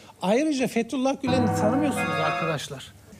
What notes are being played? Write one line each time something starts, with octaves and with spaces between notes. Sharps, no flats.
E2 G#2
C#5 F5 D#6
C#6 E6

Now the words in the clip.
Ayrıca Fethullah Gülen'i tanımıyorsunuz arkadaşlar.